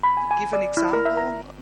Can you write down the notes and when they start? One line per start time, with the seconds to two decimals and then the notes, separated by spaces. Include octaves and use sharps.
0.03 B5
0.17 G#5
0.31 G#5
0.53 D5
0.77 E4
0.93 A#4
1.05 E5
1.17 A#5